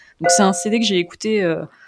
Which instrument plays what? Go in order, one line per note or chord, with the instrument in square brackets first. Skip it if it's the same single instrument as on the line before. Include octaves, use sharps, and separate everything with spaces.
[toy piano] C5 F5